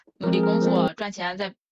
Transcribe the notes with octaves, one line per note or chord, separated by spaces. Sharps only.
F3 G#3 C4 A#4
G#4
A#4
F3 G#3 C4